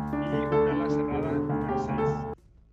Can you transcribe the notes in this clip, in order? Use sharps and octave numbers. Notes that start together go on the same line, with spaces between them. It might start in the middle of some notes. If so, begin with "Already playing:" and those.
Already playing: D2
D4
D3
D2 A4
D3
D3
E1
D3
D2
E1 G4
D2
A4
D2